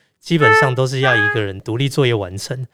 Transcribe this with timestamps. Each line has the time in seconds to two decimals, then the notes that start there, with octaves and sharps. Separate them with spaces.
0.41 A4
1.03 G4
1.08 G#4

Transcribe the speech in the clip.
基本上都是要一个人独立作业完成。